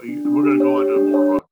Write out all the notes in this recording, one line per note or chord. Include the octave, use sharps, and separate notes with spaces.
D4
D4
G4
C#5
G4
D4
C#5